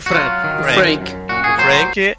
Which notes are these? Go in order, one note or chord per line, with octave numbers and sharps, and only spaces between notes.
F#4
F#3 F4
D#3
F#2
F#2
A#2 F#4
G#4
F#3 C5
C5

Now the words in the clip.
Frank. o Frank. O Frank